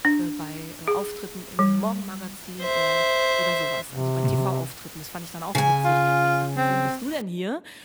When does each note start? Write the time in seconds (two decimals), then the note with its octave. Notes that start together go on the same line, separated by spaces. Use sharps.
0.05 D4
0.88 G#4
1.59 G3
2.62 C5 E5
3.89 C3
5.55 C#3 G#5
5.85 F4
6.57 C4